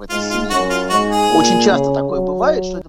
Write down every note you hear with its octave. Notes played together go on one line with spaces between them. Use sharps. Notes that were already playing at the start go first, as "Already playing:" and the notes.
G#2 F4
F4
F#2 F#4
F4
G#2 F#4
G#4
A#2
C#3
F#3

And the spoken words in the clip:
этой семье. Очень часто такое бывает, что это